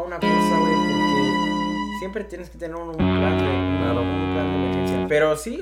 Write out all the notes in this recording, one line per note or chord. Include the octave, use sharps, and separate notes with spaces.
F3 G#3 D4 B5
F#2 F#3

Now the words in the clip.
una cosa, güey, porque siempre tienes que tener un, plan de un, Claro. un plan de emergencia. Pero sí,